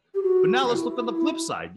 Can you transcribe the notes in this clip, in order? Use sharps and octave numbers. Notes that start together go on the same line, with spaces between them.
G4
F#4
F#4
E4
E4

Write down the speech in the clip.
But now let's look on the flip side.